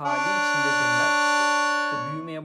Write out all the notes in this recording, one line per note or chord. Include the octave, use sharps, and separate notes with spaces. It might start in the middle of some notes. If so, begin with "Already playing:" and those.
D4 C#5